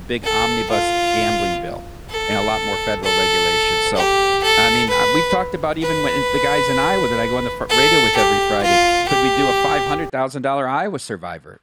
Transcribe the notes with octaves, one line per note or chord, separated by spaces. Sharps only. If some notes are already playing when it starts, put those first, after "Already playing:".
A4
F4
A4
A4
G4
A4
B4
B4
A4
G4
F4
G4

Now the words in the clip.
big omnibus gambling bill and a lot more federal regulation. So, I mean, we've talked about even when the guys in Iowa that I go on the radio with every Friday. Could we do a five hundred thousand dollar Iowa Survivor?